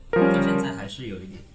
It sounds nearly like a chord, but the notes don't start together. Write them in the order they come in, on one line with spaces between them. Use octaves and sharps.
A#4 F3 G3 C#4